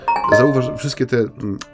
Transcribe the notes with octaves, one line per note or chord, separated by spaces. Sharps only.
A#5
G#5
C6
D#5